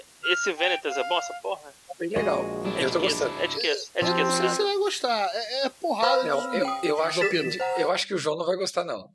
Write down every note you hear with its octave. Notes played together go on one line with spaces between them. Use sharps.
F6
G5
F5
A#1 G#3 F#4 D#5
D4 E4
F3 C4
B4 C5 F5 B5 E6 F6
G5 D#6
A6 B6 E7
C5 F#5 A#5